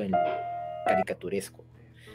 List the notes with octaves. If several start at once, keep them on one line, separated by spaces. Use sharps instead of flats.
D#5 F5
E5 F#5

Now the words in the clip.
en lo caricaturesco.